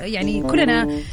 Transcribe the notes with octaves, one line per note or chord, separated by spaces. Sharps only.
D3
D3
C3
D3
D#3
D3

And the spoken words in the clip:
يعني كلنا